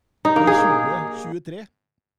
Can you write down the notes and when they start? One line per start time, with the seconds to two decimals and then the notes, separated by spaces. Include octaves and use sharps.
0.25 D#4
0.36 A#3
0.47 G#4